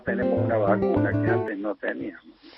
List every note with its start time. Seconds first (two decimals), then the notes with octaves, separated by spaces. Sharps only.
0.08 G3
0.22 C4
0.37 A2
0.52 A2
0.67 G3 D#4
0.82 C4 G4
0.97 A2 D4
1.12 A2 D4
1.26 A3 F#4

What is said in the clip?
tenemos una vacuna que antes no teníamos.